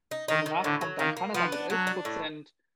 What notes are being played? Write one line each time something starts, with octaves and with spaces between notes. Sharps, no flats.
D#4
D#3 D#4
D#3
A2 D3
F#3
D#3 A#3
A#3
F3 B3
D4
F#3 D4
D4
A2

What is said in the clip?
und danach kommt dann Kanada mit 11 Prozent